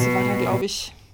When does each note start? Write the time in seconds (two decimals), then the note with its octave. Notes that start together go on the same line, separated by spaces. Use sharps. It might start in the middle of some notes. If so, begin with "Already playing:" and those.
Already playing: B2